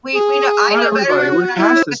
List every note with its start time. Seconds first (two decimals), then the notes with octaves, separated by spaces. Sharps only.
0.13 G#4
1.07 F#4
1.55 F#4
1.58 E4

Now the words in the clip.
We we know. I know everybody. better. We're past this.